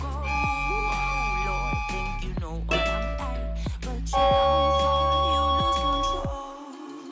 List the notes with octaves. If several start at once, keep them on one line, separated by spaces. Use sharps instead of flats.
G#5 D6
D5 E5
C#5 G5 G#5 C#6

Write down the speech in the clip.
Oh Lord, think you know what I'm like, but you don't fall, you lose control.